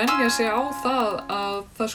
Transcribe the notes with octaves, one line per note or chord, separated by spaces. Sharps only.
C#4 F4 E6